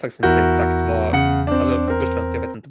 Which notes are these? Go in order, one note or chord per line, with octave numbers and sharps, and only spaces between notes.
E2 E4 F#4 A#4 G6
C#3 F#5 C#7
C4 D4
C4 A#4